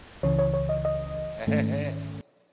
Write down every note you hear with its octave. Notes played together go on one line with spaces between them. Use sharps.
C#2 C#3 E3 C#5
C#5
C#5
D#5
D#5
G#2 D#3 A3 C#4